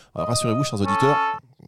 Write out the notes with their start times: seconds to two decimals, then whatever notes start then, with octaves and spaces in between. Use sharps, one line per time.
0.18 D#5
0.84 C#4 A4